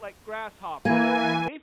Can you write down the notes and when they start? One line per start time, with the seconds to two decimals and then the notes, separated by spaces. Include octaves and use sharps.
0.85 E3 A#3 G#5